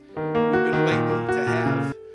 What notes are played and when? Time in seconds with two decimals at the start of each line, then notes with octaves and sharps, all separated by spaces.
0.17 D#3
0.35 A#3
0.53 F#4
0.73 D#3
0.91 A#2
1.10 A#3
1.29 F#4
1.47 A#2
1.66 C#3